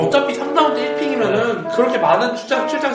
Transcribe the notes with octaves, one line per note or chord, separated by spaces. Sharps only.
F#2
D3
E4
D#4